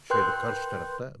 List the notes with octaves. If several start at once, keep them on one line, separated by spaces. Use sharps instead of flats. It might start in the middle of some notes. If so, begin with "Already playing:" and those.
A#4 B4 G5 C6 F#6 G6